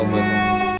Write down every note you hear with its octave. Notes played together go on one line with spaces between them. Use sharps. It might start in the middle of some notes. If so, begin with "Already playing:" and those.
Already playing: G#2 F#3 A3
F#4